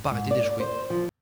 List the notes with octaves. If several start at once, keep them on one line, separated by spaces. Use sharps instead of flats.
G#2
D5
C5
F3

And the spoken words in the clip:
pas arrêter d'échouer.